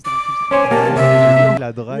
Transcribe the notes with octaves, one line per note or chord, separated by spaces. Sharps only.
D6
C#4 C5 C#5 G#5
A#3 G4 A5
C3 E5